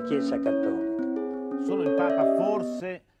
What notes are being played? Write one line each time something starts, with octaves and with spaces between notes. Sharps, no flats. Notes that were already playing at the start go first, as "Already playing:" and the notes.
Already playing: A#3 B4
C#4
C#4
E4 C#5
E4
E4
C4
G#4
C4
C#4
A4
C#4 C#5
D5
C#4
E5
G4 D#5
B3
B3